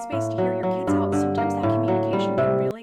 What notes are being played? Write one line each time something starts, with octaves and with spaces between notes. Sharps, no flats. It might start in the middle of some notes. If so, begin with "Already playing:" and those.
Already playing: A#3
A2
F#3
F#3
G2
D3
A#3
A2
F#3
G3
C3